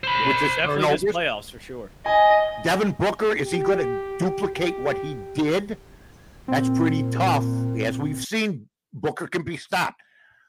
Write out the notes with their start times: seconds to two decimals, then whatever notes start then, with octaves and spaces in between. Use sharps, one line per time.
0.04 C5 B5
2.06 D#5 G#5
3.42 G4
4.54 G4
6.48 A#2 C4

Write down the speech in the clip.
yeah, with this turnovers. playoffs for sure. Devin Booker is he going to duplicate what he did? That's pretty tough. As we've seen, Booker can be stopped.